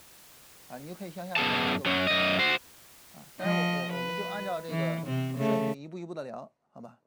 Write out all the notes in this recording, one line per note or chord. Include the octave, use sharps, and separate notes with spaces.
F#2 B3 G#4 A5
F#2 F#3
F#2 D#5
F#4 C5
F3 D#5
B4
E3
C3 C4
C#3 A3